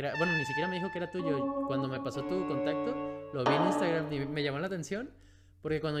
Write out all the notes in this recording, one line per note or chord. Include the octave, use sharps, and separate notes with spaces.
A5
C#4
D3 C#5
D3 C#4 D#4